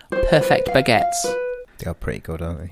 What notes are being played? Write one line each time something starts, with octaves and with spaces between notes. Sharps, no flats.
C5
B4
F5
F5
B4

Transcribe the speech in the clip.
perfect baguettes. They are pretty good, aren't they?